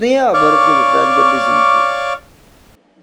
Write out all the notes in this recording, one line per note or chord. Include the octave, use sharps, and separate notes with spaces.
C#5 D5 F5 C#6 D6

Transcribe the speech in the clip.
नहीं है आप भरत के राजगद्दी सुन के?